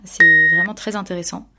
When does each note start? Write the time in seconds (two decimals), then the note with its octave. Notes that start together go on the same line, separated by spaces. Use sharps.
0.20 A#6